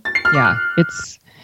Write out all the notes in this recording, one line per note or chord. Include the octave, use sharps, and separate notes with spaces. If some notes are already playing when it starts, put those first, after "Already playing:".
A6
C7
F6
D6
F#6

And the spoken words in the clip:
Yeah, it's